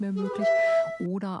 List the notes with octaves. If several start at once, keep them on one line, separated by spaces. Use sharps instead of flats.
G#4
B4
G4
E5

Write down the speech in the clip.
mehr möglich. Oder